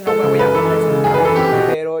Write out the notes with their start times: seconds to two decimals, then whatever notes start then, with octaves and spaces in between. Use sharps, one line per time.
0.07 G#3 A4
0.23 C#3
0.39 F#2 B4
0.54 E3 A4
0.72 G#3
0.88 C#3
1.04 F#2 G#4
1.14 B4
1.19 E3
1.25 A4
1.35 C4 G4
1.52 B2